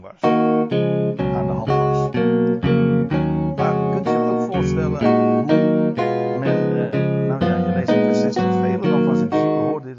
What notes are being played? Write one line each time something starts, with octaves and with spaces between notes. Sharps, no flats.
D#3 A#3 D#4 F#4
C#3 F3 G#3
C#2 B2 F#3 C#4
C#2 C#3 G#3 C#4 F#4
B2 F#3 A#3
F2 C#3 F#3 A#3
D#2 D#3 F#3 C#4
F2 C#3 G#3 C#4 F#4
B2 A#3 D#4 F#4
D#2 C#3 F#3
A#2 G#3 D#4 F#4
D#3 F#3 A#3 D#4
B2 G#3 B3 F4
C#3 F3 G#3 B3 D#4
C#3 F3 G#3
F#2 F3 B3 F4
A#2 G#3 B3 D#4
G#2 F#3 B3 F#4
D#3 F#3 A#3
D#3 G#3 D#4 F#4